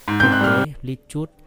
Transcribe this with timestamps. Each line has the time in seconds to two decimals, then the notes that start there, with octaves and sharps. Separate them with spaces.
0.08 G#2
0.20 C4 G6
0.32 F#6
0.41 G3 F6